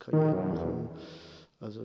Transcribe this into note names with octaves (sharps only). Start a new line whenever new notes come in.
D#3
F#2
E2